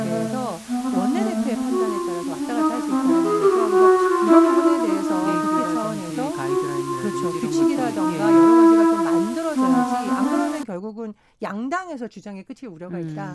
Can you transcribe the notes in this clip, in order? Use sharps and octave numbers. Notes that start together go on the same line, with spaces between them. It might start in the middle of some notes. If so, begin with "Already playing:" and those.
Already playing: A3
B3
C4
B3
A3
A#3
C4
F#4
F4
C#4
D4
D#4
D4
C4
E4
G#4
G4
F#4
F4
F#4
F#4
F4
E4
F4
E4
E4
D#4
D4
D#4
D4
F4
F#4
F4
F4
E4
D4
D4
D#4
D#4
E4
C4
B3
B3
C4
D4